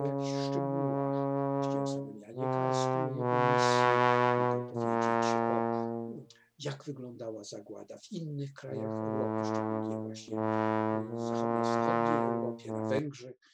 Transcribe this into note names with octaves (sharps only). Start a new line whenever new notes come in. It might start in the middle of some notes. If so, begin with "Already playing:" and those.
Already playing: C#3
C3
B2
A#2
A2
A2
A#2
A2